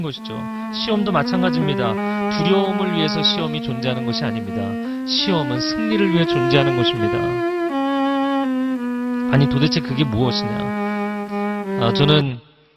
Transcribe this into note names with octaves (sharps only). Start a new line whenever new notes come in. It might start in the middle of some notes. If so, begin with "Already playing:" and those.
A3
A#3
B3
G3
G#3
G#3
A#3
A#3
C4
D4
D#4
E4
F4
F4
C#4
C4
B3
A3
G#3
G#3
G3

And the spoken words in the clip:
것이죠. 시험도 마찬가지입니다. 두려움을 위해서 시험이 존재하는 것이 아닙니다. 시험은 승리를 위해 존재하는 것입니다. 아니 도대체 그게 무엇이냐? 아, 저는